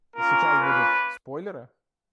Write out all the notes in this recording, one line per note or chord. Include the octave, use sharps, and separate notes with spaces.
A#3 C#4 F4 A#4
B4